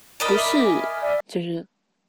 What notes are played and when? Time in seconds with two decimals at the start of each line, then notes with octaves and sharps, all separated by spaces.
0.20 A#4 D5 D#5 B5
0.35 E5 D6
0.62 G#5
0.81 F6
1.01 D5 E5 G#5